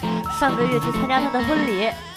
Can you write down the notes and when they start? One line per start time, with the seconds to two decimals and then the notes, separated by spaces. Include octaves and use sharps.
0.03 F3 A3 A#5
0.26 E6
0.48 E3 G3 C#6
0.60 D3 F3
0.71 D3 E6
0.83 C#3 E3
0.94 F3 A3 C#7
1.17 A#3 D4 A#5
1.39 A#3 A#6
1.48 C#4
1.55 G3 A#3
1.63 C#7